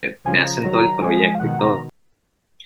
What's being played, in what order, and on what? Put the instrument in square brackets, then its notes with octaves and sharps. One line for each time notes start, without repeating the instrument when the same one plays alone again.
[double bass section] C#3 F3 [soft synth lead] G#5
[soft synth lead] A#5
[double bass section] D#3 F#3 [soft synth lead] A#5
[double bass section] F3 G#3 [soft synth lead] G#5
[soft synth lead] F5
[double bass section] B2 D#3 [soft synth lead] F#5
[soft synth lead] A#5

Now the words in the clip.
me hacen todo el proyecto y todo.